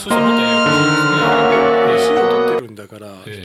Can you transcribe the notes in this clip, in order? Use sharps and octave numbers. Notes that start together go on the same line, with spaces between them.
A#3 C5 D#5 A#5 F6
D3 D#3
A#3 C#4 F#4 E5
D5 C#7
D#5
B2 F#3 B3 F#5